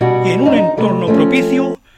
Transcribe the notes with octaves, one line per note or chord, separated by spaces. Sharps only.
B2 G3 F#4
F#2 D4 D#4
D#4
C3 G3 A3
F3 A3 C4 C#4